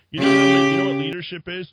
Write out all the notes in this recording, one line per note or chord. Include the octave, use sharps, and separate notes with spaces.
C#3 G4